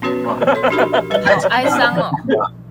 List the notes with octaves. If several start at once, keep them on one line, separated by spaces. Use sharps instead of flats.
B3 C#4 F#4 B4 C#5
A4 C#5 C6
D4 D#4 F#4 G4 A#4 B5
G3 B4 D#5
C#4 D#4 D5 G#5 A5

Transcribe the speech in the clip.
好哀伤哦，